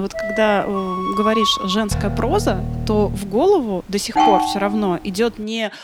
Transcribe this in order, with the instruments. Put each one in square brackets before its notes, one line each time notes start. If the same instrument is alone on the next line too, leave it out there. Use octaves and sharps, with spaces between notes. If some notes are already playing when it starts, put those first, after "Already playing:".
[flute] E5
C#6
[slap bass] D#1
[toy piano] D#4 F#5 G5 C#6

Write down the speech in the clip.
вот когда э, говоришь женская проза, то в голову до сих пор все равно идет не